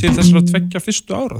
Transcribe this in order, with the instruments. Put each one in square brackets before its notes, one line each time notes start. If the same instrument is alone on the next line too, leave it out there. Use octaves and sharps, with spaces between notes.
[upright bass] B3
F4
F3